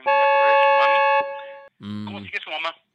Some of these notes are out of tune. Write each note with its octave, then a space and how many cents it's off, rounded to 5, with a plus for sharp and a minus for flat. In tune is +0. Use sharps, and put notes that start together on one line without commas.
C#5 +0 A5 -35